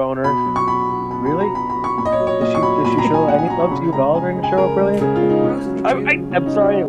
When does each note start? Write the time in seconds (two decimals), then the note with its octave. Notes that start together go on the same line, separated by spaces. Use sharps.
0.24 B2 B5
0.46 F#3
0.56 C#6
0.68 B2 B5
0.90 F#3
1.11 B2 B5
1.26 B5
1.33 F#3
1.41 A#5
1.54 B2 B5
1.70 B5
1.76 F#3
1.84 C#6
1.97 A#2 B5
2.05 D#5
2.12 C#5
2.20 F#3
2.27 C#5
2.41 A#2 D#5
2.55 C#6
2.63 F#3 B5
2.85 A#2 B5
2.98 A#5
3.06 F#3
3.14 G#5
3.28 A#2 F#5
3.39 G#5
3.49 F#3 A#5
3.60 C#6
3.71 C#3 B5
3.93 G#3 A#5
4.15 C#3 G#5
4.36 G#3
4.43 G#5
4.58 C#3 A#4
4.80 G#3
5.01 C#3 G#4
5.16 F4
5.22 G#3
5.30 D#4
5.44 C#3 C#4
5.66 F#3
5.88 C#3
6.09 F#3
6.31 C#3 C#4
6.46 D#4
6.53 F#3
6.60 F#4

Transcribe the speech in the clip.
owner. Really? Does she does she show any love to you at all during the show, Brilliant? Mostly I, I'm sorry, it